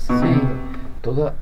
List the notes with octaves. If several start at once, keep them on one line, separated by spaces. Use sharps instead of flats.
B2
C3